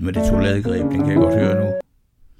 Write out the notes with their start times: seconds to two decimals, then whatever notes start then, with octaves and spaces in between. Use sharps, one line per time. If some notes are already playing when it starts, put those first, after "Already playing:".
0.15 A3 D5
0.33 A3
0.65 A#3
0.79 D4
0.82 C#3 C#4
0.99 D3 D4
1.16 E3 E4 C#5
1.41 F#3 F#4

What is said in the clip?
med det to ladegreb, den kan jeg godt høre nu.